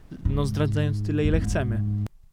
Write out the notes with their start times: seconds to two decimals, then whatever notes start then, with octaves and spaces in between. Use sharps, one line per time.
0.25 G#2
1.25 G#2
1.34 A2
1.42 G#2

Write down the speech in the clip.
no, zdradzając tyle, ile chcemy.